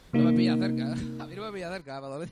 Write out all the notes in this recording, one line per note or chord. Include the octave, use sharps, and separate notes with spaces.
C3 A#3 D#4